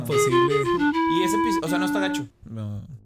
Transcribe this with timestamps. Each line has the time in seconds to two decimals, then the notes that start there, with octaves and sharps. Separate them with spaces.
0.12 G#4
0.30 F4
0.49 G#4
0.65 F4
0.79 D4
0.93 E4
1.66 D4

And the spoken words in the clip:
imposible. Y ese episodio, o sea, no está gacho. No,